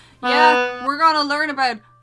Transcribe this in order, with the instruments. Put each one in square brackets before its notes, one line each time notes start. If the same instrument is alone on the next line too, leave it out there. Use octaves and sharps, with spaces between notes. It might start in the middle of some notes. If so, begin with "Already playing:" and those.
[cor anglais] B3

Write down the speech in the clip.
yeah, we're gonna learn about